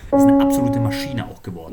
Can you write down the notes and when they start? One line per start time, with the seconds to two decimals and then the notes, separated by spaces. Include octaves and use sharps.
0.12 C#4